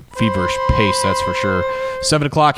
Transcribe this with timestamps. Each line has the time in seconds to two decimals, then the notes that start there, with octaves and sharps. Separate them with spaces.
0.17 C5 B5 C6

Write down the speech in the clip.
feverish pace, that's for sure. 7 o'clock